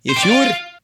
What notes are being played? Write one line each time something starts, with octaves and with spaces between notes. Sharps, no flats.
C5
G4
D5
F4